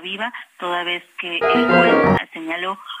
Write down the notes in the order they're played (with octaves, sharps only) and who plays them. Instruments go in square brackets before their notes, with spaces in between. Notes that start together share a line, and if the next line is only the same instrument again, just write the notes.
[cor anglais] G#4 [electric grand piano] A#4 E5 F#5
[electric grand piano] B3 B6 [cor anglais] A#4
[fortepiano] F3 B4 C5 [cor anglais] F5
[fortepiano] C#4 D#4 A#4 [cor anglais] G4
[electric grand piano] G1 F#2 A#5